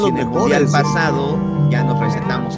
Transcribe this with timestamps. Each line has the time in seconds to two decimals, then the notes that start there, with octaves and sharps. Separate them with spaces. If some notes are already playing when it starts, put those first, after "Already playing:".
Already playing: A#3 A5
0.12 E2
0.36 G3 A#5 D6
0.60 D3
0.73 D6
0.82 A#3 A5 C6
1.06 E2
1.31 G3
1.55 D3
1.77 A#3 F5 A5
2.01 E2 A#5 D6
2.25 G3 G5 A#5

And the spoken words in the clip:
los en el mundial mejores. pasado ya nos recetamos